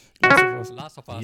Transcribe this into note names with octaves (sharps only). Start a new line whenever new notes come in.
F#4
C#4
F#4